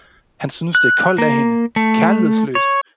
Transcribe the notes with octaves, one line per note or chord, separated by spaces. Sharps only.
F#6
A#3
A3
C#5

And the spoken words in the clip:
Han synes, det er koldt af hende, kærlighedsløst,